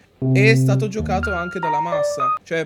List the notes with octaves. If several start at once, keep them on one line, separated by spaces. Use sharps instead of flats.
C3
D#2
F6
A#5
D5
D#6